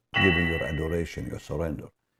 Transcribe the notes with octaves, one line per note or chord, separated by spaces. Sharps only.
A#6 B6 E7 F#7